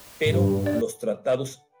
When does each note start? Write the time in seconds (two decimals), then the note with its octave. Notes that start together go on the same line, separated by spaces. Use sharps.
0.26 A2
0.30 G2
0.66 D5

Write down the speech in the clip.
pero los tratados